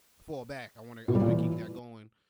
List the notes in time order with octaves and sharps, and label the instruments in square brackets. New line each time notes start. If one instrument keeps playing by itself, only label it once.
[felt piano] B2
G3
A#2
E3